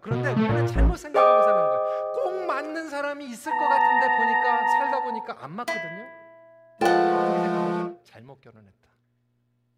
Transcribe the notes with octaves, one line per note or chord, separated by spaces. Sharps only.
B2
A3
A#2
A1
G#4 C5 D#5 G5 D6 D#6
B3 A5 A#5
E4
F3 G#3 A3 F4 B4 F#5 G5 A5